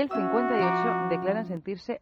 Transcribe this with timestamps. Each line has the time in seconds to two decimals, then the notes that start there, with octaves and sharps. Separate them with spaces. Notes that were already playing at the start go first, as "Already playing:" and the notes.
0.11 C#4 F#4 E5 E6
0.59 F3 A#5 D6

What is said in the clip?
el 58% declaran sentirse